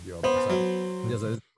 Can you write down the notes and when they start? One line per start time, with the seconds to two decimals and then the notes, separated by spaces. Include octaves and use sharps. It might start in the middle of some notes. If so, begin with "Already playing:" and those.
0.23 B3 C5
0.50 F#3